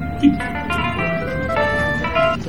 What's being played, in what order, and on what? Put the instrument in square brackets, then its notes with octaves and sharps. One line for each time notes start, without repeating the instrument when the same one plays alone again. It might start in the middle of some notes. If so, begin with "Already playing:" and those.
Already playing: [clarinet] F5
[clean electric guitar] B3
D4
F4
E4
F4
[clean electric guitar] G4 [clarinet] E5
[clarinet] B4
C5
E5
[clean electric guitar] A4 [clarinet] D5
[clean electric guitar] E4
[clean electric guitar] F4 [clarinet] E5